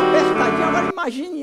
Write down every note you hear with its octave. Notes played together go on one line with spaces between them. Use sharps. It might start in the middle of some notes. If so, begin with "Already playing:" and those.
Already playing: D#3 G3 C4 F#4
F#2 D3 F#3 A3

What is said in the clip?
apertadinha. Agora imagine